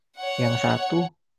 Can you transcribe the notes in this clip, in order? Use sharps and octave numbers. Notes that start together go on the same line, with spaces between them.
C#5 F#5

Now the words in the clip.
Yang satu